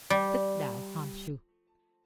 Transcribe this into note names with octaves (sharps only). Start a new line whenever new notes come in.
G3